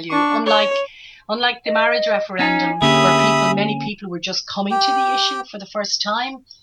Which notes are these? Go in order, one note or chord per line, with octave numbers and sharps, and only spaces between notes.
D4 C#6
C#5
D#5
C#4 D#4 G#5
D3 A#3 C#4 G4 G#4 E5 B5 D#6
G4 G5